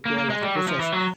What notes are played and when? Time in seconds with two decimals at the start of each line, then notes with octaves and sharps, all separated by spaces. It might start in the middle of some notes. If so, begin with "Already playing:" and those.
0.05 A#3
0.18 A#3
0.30 G#3
0.42 G3
0.56 F#3
0.68 F3
0.80 E3
0.92 F#3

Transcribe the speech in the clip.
todas las cosas,